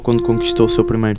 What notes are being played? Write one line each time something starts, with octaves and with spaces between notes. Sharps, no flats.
F4